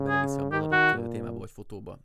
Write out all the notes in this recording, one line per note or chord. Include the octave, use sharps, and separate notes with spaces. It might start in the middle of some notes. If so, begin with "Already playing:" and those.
Already playing: C#3
G#4
D#3 G4
F#4
A#2